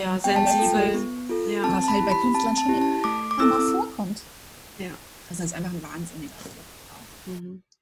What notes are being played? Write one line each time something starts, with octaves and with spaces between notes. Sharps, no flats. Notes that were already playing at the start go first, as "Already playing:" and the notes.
B3 G5
A5
G5
F4 A4
B3
F4 A4
C4 A5
A5
B5
E4 G4
B5
C4 A5
A5
E4 G4
A5
A3 D6
D6
C4 E4 A4 E6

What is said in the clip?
ja, sensibel, ja. was halt bei Künstlern schon immer mal vorkommt. Ja. Also da ist einfach ein wahnsinniger Druck drauf. Mhm